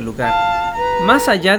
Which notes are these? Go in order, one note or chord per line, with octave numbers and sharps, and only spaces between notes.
F5 A5
B4 A#5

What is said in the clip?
lugar, más allá